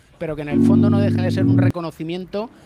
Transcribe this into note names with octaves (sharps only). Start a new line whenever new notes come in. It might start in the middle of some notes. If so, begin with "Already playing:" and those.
G#2 D#3 A#3 C#4 F4
A#2 F#3 C#4 F4